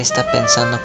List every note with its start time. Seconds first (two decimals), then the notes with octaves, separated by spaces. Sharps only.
0.10 D#5
0.27 E5
0.43 D5
0.59 C5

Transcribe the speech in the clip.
está pensando